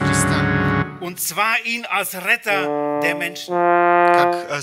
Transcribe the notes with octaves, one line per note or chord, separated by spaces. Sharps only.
D2 G#2 C#3 F#3
D3
F3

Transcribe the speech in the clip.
Христа, Und zwar ihn als Retter der Menschen. как э,